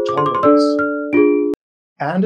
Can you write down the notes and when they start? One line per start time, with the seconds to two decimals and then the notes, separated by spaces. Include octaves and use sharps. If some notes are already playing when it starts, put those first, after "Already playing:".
Already playing: F4 G#4 C5
0.09 D6
0.18 C6
0.26 D6
0.35 C6
0.43 D4 A4 D5 E6
0.79 F6
1.13 D4 F4 G#4 D7